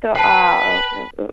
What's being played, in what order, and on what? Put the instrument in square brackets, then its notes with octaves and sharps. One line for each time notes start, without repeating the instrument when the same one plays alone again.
[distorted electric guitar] B4 B5 [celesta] G5 A5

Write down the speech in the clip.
а э,